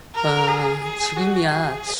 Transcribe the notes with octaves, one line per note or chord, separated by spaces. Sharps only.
A#4
G#4
G#4
F#4
G#4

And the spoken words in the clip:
어, 지금이야,